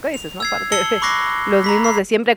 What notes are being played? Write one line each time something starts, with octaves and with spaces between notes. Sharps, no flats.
F7
E6 G#6 C7
A5 E6 C#7 F#7 G7
B5 C#6 D6 F#6 A#6 C7
A#5 B5 B6
C7